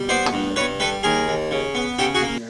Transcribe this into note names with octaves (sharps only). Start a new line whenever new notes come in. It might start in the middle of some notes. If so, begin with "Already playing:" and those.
Already playing: G3
B3 C5 D5
G2
G2 B4 C#5
G3 A4 B4
D#2 G#4 A#4
D#2
C#3
B3
C#3 G4 A4
F#4 G#4
A#3